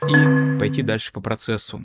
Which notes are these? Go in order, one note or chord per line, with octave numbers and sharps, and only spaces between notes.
D3
C4
D3